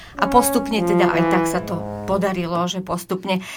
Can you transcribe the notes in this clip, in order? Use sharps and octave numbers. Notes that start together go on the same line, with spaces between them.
C#4
F3
E3
G#2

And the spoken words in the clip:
A postupne teda aj tak sa to podarilo, že postupne.